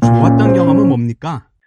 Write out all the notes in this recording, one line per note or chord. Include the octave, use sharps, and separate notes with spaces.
A#2
C#4
C5
C#4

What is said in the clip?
좋았던 경험은 뭡니까?